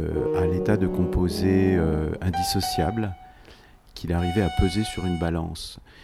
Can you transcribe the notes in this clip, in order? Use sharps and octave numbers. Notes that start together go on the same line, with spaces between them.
D#3 F#4 A#4
D2 G2 B2 F#3
A2 D3 D#3 G3 G#3
G5
F#5
F#5